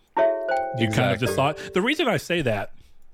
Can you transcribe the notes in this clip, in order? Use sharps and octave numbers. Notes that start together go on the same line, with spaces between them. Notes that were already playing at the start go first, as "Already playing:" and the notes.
E4 F#4 G#4 A4 C#5 E5
C5 G5
G4 A4 D5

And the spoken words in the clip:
you kind of just thought. The reason I say that